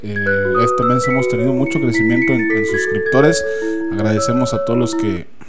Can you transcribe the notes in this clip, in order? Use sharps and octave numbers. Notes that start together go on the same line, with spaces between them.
G#6
B4 F#6
F#4
D#6
B4
B4 E6
B4 B6
C#7
F#4
C#5
E4
C#7
E4
E4 B6
E4 B6
C#7
E4
A6
A4 B6
F#4
G#6
A6
A4
A4 G#6
C#5
A4
E4
E4
C#5
C#5 E6
C#5
C#5
E4
E4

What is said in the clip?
Eh, este mes hemos tenido mucho crecimiento en, suscriptores. Agradecemos a todos los que,